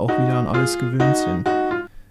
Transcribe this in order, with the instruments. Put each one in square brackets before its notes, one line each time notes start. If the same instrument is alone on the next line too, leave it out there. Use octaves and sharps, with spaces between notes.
[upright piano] D#4 F#4
F4 G#4
D#4 F#4
D#4 F#4
F4